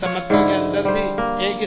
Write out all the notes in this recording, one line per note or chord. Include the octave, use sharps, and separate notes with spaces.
F4 C#5
G#2 D3 E4
G3 C5
A#3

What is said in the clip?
تمتو کے اندر بھی ایک ہی